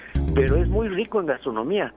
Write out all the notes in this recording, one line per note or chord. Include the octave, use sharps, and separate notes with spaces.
C#2
D#2
A#1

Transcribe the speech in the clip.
Pero es muy rico en gastronomía.